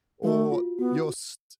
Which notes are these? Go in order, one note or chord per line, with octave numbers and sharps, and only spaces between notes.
G#3
A3 F#4
F4
B3 F#4